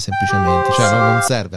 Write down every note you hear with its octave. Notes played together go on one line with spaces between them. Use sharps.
G5
G4
C5
C5
F5
G4